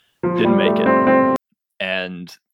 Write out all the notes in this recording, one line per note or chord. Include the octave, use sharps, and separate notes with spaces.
F3
G3
A3
C4
C4